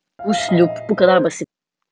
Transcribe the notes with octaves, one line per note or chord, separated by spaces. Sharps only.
F5
F5
E5
D#5
C5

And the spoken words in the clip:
üslup. Bu kadar basit.